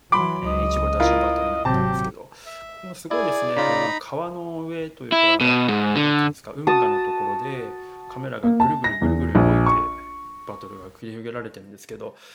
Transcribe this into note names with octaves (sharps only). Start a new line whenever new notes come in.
E3 F#3 B5 C6 D6
C#2 D#5
E4 F4 A#4
G#1 C3 F#3 C4 G4 A5
E5
E4 G#4 D5 G#5
C#3 D#4 F4 A#5 B5
E4
B2
G#2
D3
F#4 A5 D#6
A#3
A5
A#6
E2
A#1
C#6